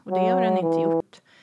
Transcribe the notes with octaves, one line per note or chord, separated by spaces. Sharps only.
F#3
E3